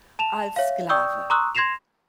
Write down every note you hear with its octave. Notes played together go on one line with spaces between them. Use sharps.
A5 E7 F7
C#5 E5 F5
D5 G5 C#6 D#6 E6 G6
A#5 C6 C#6 D#6 E6 F#6
C6 G#6 A#6 C7 E7 F7